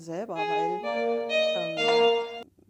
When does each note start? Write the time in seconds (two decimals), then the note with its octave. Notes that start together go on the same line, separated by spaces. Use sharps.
0.36 G#4
0.83 A#3 D5
1.30 D#5
1.77 A#3 F5